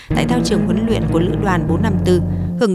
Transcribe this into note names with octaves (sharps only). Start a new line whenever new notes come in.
A#1 A#2 D#3
E3
G#3
A3
A#1 A2
E3
D#3
D#3
D#3
F#1 F#2 D3 F3